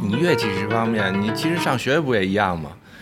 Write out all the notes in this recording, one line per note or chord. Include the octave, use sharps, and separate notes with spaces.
A#2 B4
A#2 A#4
G3 G#4
G3
A#2 F#4
A#2
G3 F4
G3
D3 E4
D3 E4
G3 D#4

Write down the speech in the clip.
你乐器这方面，你其实上学不也一样吗？